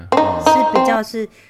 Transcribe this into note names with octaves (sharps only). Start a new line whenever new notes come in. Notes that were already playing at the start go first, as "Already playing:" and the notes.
C4
D#4
D#4
C4